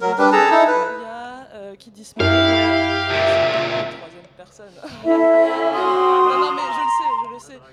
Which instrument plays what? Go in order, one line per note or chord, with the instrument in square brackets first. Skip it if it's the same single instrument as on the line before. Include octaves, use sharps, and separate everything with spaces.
[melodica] F#3 A#4
G3 D4 B4
G#4 A4 A5 A#5
D#4 E4 A4
B4
[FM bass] F#2 [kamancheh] E4 [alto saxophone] G4 [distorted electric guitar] F5
[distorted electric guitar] C#2 A#2 [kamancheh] E5
[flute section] E4 A4 E5
F#4 C6 D#6
A#5 C6